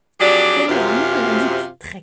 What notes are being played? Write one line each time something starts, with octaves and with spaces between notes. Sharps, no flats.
F2 F#3 D4 G4 G#4 D5
F#2 C3 F4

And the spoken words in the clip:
comme leur nom l'indique très